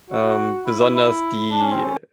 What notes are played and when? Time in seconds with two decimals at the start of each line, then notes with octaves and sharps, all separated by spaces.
0.10 F#4
0.66 E4
0.80 E4
0.95 E4
1.51 D4
1.61 C#4
1.71 C4
1.80 C#4